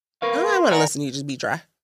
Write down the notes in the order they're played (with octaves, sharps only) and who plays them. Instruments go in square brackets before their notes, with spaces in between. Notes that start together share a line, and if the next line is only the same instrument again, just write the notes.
[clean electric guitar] A#4 B4 F5 [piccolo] C#6
[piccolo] C6
[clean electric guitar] D5 F#5 G#5 [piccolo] A#5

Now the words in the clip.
nobody want to listen to you just be dry.